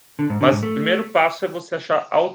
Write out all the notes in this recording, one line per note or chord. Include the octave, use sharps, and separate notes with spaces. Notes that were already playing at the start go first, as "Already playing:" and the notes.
D3
G#2
D3
G#2
A3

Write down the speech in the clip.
Mas o primeiro passo é você achar